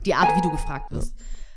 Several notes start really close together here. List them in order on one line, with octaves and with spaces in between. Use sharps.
G#5 A#5 B4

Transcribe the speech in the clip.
Die Art, wie du gefragt wirst.